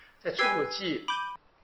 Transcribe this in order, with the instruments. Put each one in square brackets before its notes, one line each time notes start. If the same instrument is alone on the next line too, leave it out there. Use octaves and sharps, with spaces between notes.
[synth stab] G4 B4 G#5 [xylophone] E6 G#6 C7
[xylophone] B5 [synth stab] D6 G6 D#7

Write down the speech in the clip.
在出谷记。